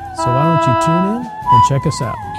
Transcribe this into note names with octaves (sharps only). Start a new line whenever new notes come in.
E4
B5